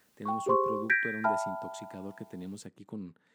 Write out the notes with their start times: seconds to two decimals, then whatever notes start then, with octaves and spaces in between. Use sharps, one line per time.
0.25 G5 C#6
0.46 G4 G#4 C5 C6 C#6
0.90 G6 G#6 A#6 B6 D7
1.24 E5 G5 A5 B5 F6